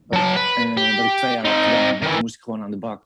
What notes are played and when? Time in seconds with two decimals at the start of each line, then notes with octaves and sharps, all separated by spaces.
0.13 F#3 A5
0.36 B4
0.77 G4
1.45 C4 D#4
2.02 D#3 E3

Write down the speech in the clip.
Wat ik, uh, wat ik twee jaar heb gedaan. Maar toen moest ik gewoon aan de bak.